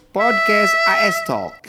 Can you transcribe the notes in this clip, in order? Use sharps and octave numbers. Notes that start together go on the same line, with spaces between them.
E5